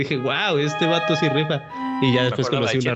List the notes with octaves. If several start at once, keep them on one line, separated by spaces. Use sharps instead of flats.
G#4
D#5 G#5
C4 B5